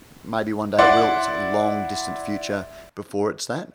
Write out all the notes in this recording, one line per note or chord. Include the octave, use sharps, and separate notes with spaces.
E4 D5 F#5 C6